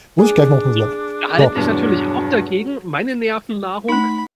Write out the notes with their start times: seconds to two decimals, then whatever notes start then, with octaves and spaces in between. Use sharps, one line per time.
0.19 D4 G#4
1.55 E2 G2 B2 F#3
3.88 A3 D#4 B5